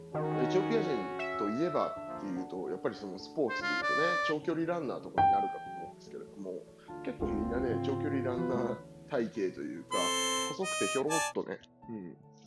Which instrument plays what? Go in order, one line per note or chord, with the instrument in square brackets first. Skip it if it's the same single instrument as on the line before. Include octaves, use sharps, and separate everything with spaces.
[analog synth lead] D#3 [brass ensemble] C#4 F#4
[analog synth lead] E5
[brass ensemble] F3 A#3
[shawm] C5
F4
D5
[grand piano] G5
[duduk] F4
[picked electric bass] E1 C#2 G#3 [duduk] C4 [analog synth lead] F4
[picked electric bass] G#2 C#3
[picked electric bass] E3 F3 [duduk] B4
[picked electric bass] B2 G#3 A3
[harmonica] C4 A4 C6
D#5
D5 G#5 A5